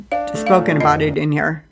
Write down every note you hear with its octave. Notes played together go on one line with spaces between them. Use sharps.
D4 F5
A3
F5
A#2
F1 D#5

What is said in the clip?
spoken about it in here.